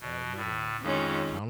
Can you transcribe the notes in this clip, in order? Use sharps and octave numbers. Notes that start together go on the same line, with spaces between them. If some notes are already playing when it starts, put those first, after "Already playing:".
Already playing: B2
A2
F2 D#3 G#3 C#4 F4